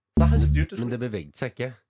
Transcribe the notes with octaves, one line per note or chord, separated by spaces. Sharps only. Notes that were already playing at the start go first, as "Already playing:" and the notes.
D2